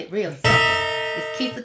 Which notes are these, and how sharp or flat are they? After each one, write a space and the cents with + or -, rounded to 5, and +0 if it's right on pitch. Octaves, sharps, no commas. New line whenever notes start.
D#4 +0 A4 +40 E5 -15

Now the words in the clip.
it real simple. It's Keisa